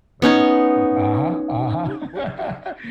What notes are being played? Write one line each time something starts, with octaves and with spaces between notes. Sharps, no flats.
B3 C#4 D#4 C#5